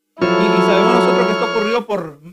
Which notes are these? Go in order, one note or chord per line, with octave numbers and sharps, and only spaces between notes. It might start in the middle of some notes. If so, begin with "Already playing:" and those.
F3 F#3 E4 A4 C#5 F6